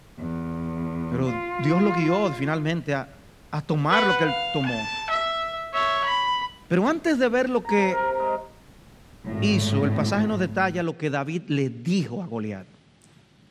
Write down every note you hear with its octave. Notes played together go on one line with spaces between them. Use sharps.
E2
F4
B4 F#5
F5
A5
E5
C#5 E5
B5
A#5
C3
A#4
A#5
G#3
G#1 A2